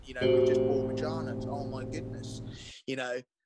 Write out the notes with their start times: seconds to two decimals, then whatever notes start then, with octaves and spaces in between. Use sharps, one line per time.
0.21 E1 A2 C3 F#4 G4 C5